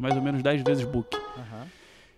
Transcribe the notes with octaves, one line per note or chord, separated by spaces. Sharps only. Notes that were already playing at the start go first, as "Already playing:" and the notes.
F#5
B4
G#4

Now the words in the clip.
mais ou menos 10 vezes book. Uhum.